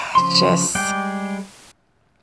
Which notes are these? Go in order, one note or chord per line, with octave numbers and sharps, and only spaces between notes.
C#3 F3 C6
G3 G#3 G#4 D5 G5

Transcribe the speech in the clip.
just